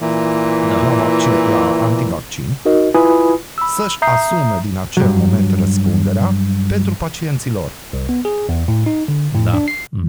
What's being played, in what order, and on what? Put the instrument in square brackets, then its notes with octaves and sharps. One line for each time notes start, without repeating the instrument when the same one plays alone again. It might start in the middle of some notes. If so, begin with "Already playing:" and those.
[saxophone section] A#2 E3
[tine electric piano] D#4 F#4 A#4 D#5
E4 F4 B4 G#5 B5 D#6
B5 E6
E5 A#5 D#6 G6 C7
[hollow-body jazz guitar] G2 F#3
[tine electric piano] C2
B3
G#4
E2
A2
D#4
D3
A2
D4
C7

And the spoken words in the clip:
Da. la, vaccin, la antivaccin, să-și asume din acel moment răspunderea pentru pacienții lor. Da. Mhm.